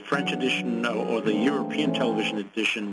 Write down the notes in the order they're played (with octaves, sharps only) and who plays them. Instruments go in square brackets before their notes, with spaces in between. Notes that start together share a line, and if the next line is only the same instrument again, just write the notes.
[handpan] E3 F#3 D4 F#5
F#3
F#3 G#4
E3 A3 A#3 C4 D4
A3 C4
E3 F3 C4 C#4